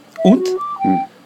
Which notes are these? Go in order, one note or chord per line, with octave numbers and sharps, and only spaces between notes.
E5
F#4
D6
G5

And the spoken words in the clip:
und? Hm.